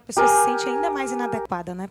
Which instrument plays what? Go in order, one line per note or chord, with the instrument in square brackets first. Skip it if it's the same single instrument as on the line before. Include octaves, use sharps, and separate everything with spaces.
[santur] G4 A#4 G#5 A#5